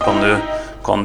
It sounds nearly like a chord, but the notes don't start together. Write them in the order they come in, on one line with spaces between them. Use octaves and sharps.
D#5 G5 D#4 E4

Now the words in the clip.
kan du, kan